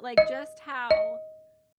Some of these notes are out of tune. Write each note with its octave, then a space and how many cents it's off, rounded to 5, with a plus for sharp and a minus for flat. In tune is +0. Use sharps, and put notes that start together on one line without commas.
D#5 +5
D#5 +15